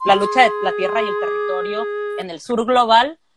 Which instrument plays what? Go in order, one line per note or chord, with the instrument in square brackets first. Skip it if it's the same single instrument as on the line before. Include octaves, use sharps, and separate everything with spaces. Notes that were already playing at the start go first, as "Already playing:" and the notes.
Already playing: [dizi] C6
[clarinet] G#4
[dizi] C#6
C6
D6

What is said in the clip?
lucha de la tierra y el territorio en el sur global,